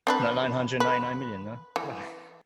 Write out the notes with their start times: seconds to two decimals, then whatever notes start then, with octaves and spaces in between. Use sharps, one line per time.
0.07 C4 D4 B4
0.80 B4
1.76 E3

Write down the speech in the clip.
not 999 million. No. No.